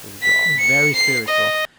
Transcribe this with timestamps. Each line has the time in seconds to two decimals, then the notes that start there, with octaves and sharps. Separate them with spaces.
0.22 B6
0.59 C#7
0.96 C7
1.29 D#5